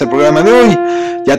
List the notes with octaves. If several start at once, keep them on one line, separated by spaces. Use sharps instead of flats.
F4